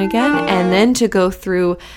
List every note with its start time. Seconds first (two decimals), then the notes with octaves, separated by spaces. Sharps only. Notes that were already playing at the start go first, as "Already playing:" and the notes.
Already playing: E4
0.20 D4
0.33 F3
0.48 A#3